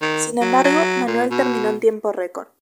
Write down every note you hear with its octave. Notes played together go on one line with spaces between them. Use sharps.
D#3
F#3
F#3
A#2
B2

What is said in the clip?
Sin embargo, Manuel terminó en tiempo récord.